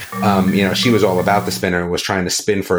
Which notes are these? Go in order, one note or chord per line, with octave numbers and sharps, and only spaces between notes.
A#2 G3
F#3
A#2
F#3